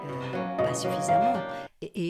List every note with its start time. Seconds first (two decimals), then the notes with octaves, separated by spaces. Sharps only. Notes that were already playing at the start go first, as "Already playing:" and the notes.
Already playing: G3 B3 E4
0.09 B2
0.33 F#3 A#3 C#4
0.58 B2 D#5
0.84 F#3 A#3 C#4
1.08 A#3 F5
1.34 D4 G4